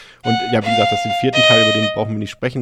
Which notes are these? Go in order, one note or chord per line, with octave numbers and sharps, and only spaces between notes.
F#5
F5
D#5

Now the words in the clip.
Und ja, wie gesagt, das ist den vierten Teil, über den brauchen wir nicht sprechen.